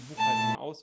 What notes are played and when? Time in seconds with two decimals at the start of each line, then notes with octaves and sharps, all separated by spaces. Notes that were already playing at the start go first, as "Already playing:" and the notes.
0.17 A#2 A3 E4 A5